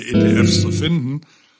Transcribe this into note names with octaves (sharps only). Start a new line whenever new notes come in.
G#2 F3 G#3 A#3 B3 E4
G2 B2 D3 F3